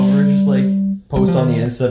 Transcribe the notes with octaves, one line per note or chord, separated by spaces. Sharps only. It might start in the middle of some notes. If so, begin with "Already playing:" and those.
Already playing: G3
G3
F3
D#3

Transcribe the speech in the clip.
over, just like post on the Insta,